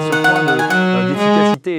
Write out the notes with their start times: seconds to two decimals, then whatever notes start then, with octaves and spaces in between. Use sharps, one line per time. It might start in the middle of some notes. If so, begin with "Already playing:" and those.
Already playing: D#3
0.12 F#5
0.24 F#5
0.36 F#5
0.48 F#5
0.59 G#5
0.70 F#3 F#5
1.17 G#3